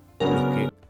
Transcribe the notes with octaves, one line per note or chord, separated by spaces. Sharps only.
C#3 F#3 B3 D4 A#4